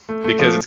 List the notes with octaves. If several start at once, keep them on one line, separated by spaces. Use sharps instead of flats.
A3
A3
F3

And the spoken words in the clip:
because it's